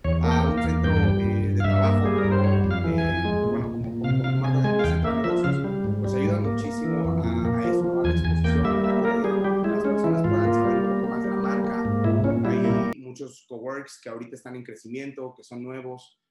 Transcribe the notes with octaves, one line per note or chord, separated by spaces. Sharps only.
E2 C#5
A#3
G5
A#3
F5
E2
G2 G5
G3
G2
G2
F5
G2 E5
A#3
G3 G#4
A#4
G2
C5
G3 C#5
F2
F5
E3
G#5
F2
G#3
A#2
A#2
A#2
C3 F5
C3 F5
C3 G#5
G#3 G#5
F5
E2 G5
A#3 E5
F3 E5
C#3 F5
G3
G#2
G3
G#2
A#3
A#3
E3
F2
A#2
A#3
F3
F3
E2 G#5
E2 G#5
A#3 G5
G3 E5
A#3 E5
A#3 A#4
G3 G#4
G3 G4
G#3 E4
G#3 C#4
E3 E4
G#2 F4
A#3
G3
A#3
A#3
G3
A#3
A#3
G#2
A#2 E4
A#2 C#4
G3 E4
A#3 E4